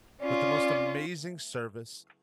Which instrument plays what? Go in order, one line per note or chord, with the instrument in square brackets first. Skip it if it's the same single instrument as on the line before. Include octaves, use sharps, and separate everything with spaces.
[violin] C#4 F4 [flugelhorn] D5